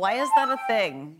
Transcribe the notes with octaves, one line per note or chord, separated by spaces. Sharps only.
F5
C6
A5
E6
G5